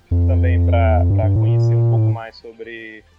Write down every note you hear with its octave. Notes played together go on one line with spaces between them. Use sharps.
F2
E2
F2
G2
G2
A2
A#2
A2